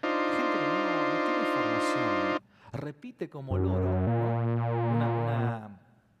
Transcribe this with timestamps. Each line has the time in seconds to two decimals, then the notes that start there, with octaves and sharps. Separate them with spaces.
0.03 D4 D#4 F4 C5
3.50 F#2
4.07 A#2